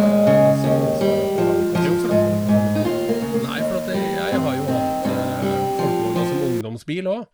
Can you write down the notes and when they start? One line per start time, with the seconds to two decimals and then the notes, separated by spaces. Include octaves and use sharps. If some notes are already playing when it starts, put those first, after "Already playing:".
Already playing: D#2 G#3
0.27 C#3
0.64 D#2
1.01 G3
1.38 F3
1.75 F3
2.11 G#2
2.48 G#2
2.75 D#4
2.84 D#2 F4
3.09 A#3
3.21 C#3
3.34 A#3
3.58 D#2
3.94 G3
4.32 G2 C4
4.68 D#3 C4
5.04 G2 C4
5.42 G3
5.79 F3
6.16 F3